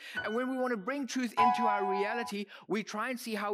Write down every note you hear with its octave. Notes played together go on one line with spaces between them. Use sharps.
F#6
F#5 G#5 B5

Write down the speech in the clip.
And when we want to bring truth into our reality, we try and see how